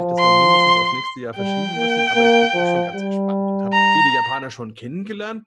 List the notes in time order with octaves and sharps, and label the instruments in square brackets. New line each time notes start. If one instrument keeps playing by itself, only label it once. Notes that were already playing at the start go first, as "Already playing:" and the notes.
Already playing: [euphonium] F3
[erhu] C6
[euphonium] G3 [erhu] G5
[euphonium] A#3
A#3
F3
G3
[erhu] A#5